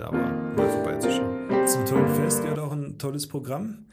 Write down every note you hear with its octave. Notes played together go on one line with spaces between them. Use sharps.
F2 D#3 A#3 F4 A#4
A2 A3 D4 G4 A#4
F3 C4 F4 A#4
C3 G3 C4 G4
G2 D3 G3 A#3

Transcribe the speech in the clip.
da war, mal vorbeizuschauen. Zum tollen Fest gehört auch ein tolles Programm.